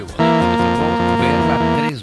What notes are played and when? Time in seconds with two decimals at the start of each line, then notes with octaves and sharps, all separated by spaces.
0.19 E3 A#3
0.40 F2
0.59 F2
0.80 F2
0.99 F2
1.19 F2
1.39 E2
1.60 E2